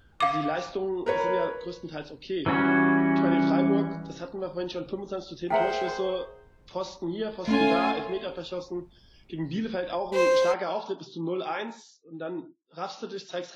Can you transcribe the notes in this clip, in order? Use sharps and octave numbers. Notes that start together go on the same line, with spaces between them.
F5 D6
A#4 B4 C#5
E3 G3 C#4 F#4
G#4 A#4 C5 E5 F#5 G5 A#5
A3 C#4 F4 G#5
C5